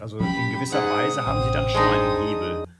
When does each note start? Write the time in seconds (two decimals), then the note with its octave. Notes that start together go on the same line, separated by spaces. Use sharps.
0.20 F3 F#3 C#4 G4 B5
0.72 G#2 F#5 D#6
1.27 A1 C4
1.75 G#3 D4 D#4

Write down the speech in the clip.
Also in gewisser Weise haben Sie dann schon einen Hebel.